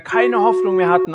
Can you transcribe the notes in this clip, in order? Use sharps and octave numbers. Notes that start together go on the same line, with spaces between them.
F#4
F#4